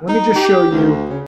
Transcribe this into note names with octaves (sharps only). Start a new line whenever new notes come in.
D#4
G4
D2
C#3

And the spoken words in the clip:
Let me just show you.